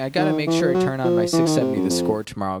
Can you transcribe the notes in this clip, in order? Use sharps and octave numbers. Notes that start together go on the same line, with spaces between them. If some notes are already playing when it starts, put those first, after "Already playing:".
D#3
E3
F3
F#3
F3
E3
D#3
C3
F#2
F2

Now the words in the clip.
I gotta make sure I turn on my 670 the score tomorrow.